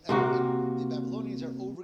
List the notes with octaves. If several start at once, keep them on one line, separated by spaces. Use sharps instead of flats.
C3 A#3 F#4